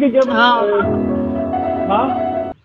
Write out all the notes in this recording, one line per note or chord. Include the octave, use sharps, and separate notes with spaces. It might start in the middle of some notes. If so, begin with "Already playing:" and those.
Already playing: C#2
C#5
F#1 E2 B2 G#3 E5
C#5
E5
F#5
E5
E5
E5
F#5
E5
E5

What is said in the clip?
कि जब हाँ। हाँ?